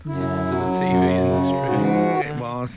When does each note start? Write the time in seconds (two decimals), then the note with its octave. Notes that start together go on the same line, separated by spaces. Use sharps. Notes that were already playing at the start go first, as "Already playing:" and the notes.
0.07 F#2 E4
0.48 F#3
0.87 F#2
1.27 C#3
1.67 G#2 F#4